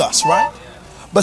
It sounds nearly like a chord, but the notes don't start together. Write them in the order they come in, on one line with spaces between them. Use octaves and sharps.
A5 A#5 D5